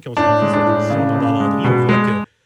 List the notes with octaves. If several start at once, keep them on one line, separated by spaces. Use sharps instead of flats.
A2 D4
G#3
D4
A2
C#3
C#3
G#3
B2
G#3